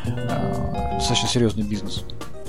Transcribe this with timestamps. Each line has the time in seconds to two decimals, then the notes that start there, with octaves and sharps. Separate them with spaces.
0.07 B2
0.17 B4 D5
0.23 B2
0.28 D5 F5
0.40 G3
0.57 G3
0.74 B3 F5 G#5
0.91 G3 F5 G#5
1.08 G5 B5